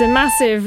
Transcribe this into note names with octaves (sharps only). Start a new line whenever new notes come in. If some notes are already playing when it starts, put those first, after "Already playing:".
Already playing: A5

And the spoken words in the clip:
a massive